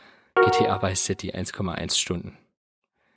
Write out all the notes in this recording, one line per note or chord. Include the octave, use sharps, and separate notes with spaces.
F#4 A#4